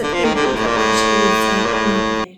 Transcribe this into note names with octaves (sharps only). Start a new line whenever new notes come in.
D3
F3
D#3
D3
C3
A2
A#2
A2
A#2
A2